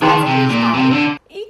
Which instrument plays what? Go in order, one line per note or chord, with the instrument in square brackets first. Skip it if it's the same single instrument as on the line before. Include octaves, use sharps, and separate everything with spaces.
[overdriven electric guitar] D#3 [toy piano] D#4 G#4 C5 G5 C6
[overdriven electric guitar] C3
A#2
C3
D3